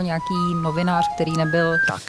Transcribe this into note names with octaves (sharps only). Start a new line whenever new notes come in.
B5
D#6
D#6
B5
F6
G#5
F5
D#6
G#6
G6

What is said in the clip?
nějaký novinář, který nebyl tak,